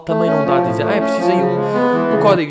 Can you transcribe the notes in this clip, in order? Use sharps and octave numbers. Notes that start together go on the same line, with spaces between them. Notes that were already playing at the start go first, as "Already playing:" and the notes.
A3
C#4
F3
A2
A3
C#4
F3
C#3
G#3
B3
E3
C#3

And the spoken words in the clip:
Também não dá. Dizer, ah, é preciso aí um, um código.